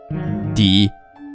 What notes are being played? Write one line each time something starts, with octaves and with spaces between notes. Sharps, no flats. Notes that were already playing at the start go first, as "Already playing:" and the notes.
D#3 F#3
G#2
D#3 F#3